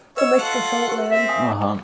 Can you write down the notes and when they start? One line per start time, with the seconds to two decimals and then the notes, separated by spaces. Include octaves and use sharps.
0.17 B4 C#5 D#5 C#6 E6
0.38 F4 A4 F#5
0.89 G4 A#4
1.11 C4 E5
1.28 F5 G#5 D#6